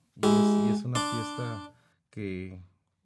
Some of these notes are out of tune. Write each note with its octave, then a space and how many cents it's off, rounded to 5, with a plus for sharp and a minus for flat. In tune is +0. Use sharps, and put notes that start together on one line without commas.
G#3 +0 E4 +0 G4 -30
D4 +0 D5 +0 C6 +0